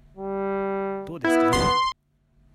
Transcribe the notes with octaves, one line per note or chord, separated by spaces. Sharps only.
G3
B3 E4
C6